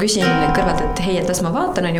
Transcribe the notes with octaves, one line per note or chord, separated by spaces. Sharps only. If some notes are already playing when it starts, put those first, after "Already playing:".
B3 C4 A#4 G5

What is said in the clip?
küsin kõrvalt, et hei, et las ma vaatan, on